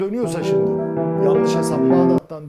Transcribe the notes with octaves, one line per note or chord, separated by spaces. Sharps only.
E3
G3
A#3
E4
E3
G3
A#3
E4
C3
F3